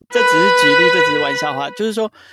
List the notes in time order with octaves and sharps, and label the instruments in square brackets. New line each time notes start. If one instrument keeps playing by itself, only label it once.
[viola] B4 B5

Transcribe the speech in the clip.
这只是举例，这只是玩笑话。就是说，